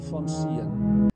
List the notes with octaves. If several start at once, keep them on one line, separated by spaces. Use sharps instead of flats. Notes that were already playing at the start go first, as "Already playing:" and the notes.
Already playing: E2 C#3
D#3
C#2 B2 E3 G#3